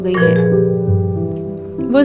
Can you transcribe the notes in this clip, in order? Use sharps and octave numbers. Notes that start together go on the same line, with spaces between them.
A#2 F3 A#4
G#4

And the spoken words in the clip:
गई है। वो